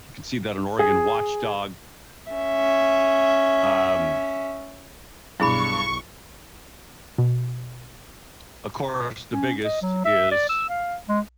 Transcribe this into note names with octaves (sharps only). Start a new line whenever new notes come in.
G#4
C#4 E5
B1 G2 E4 G#4 B5 C#6
B2
C#4
D#5
F#3
E5
D5
E6
F5
G#3